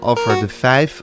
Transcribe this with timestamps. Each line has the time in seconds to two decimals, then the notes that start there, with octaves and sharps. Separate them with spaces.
0.17 A#4
0.30 F#4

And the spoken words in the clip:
over de vijf